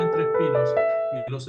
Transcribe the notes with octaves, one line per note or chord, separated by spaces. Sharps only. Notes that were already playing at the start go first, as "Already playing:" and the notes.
Already playing: G4 A4
A4
B4
D5
E5